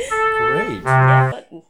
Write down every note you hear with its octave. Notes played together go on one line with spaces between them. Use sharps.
A4
C3